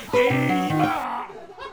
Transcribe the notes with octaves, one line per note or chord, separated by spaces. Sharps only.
B4
C3
F#3
D#3
G5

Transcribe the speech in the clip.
えー、今